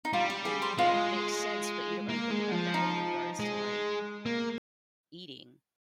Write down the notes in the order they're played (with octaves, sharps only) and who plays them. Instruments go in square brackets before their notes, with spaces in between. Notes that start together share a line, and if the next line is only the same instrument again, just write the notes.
[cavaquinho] D#4
[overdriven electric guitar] G3 [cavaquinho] F4
[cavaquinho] G4
G#4
C5
[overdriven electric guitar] G#3 [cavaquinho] F4
[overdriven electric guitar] A#3
G#3
F3
[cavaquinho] D#4
[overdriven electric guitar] G#3
A#3